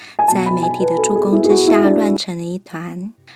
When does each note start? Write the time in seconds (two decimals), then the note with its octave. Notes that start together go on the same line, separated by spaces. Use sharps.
0.19 G#5
0.28 B2 F#3 A5
0.46 B5
0.63 G#5
0.80 B4
0.98 A4
1.15 G#4
1.32 E4
1.44 G#4
1.50 F#4
1.67 E4
1.84 D4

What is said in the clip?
在媒体的助攻之下，乱成了一团。